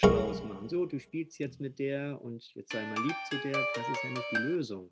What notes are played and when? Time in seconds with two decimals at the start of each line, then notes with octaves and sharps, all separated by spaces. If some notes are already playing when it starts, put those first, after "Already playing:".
0.03 B1 F#2 G#3 F5 C#6
2.71 D4
2.96 D6
3.09 G5
3.31 G#4
3.54 D5
3.74 A#4
3.94 C#5
4.16 D5
4.35 G6